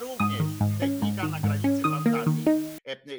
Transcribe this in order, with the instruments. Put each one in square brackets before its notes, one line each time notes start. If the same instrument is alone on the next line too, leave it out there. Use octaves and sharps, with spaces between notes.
[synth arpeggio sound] G#2 D#6
D#3
G#2
C#4
G#2
D#3
G#2
C#4
D#3 D#6
A#3
D#3
D#4